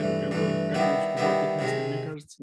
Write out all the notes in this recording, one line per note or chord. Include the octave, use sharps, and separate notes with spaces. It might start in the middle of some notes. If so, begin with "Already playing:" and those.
Already playing: G2 E3 A3
G2 E3 A3
D#3 G3 B3 E4 G4
D#3 G3 B3 E4 G4
C3 D#3 G#3